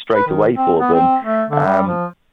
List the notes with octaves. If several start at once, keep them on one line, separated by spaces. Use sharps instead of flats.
B4
D#3
C4
B3
C4
A3
D3
G3
F3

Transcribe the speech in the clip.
straight away for them. Um,